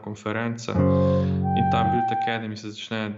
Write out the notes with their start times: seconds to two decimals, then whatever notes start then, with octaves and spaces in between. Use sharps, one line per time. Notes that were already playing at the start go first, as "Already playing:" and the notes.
0.75 F#2 C#3 C5
1.45 G5